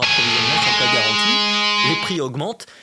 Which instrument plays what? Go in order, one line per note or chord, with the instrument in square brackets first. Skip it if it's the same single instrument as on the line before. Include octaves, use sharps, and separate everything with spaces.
[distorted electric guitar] A3 G#5
G#3